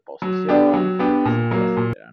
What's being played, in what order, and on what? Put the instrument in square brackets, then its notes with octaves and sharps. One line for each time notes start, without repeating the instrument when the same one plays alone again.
[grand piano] F#3
B3 D4 G4
F#3
B3 D4 G4
A#2
F#3 A#3
A#2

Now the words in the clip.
posición, etcétera, etcétera,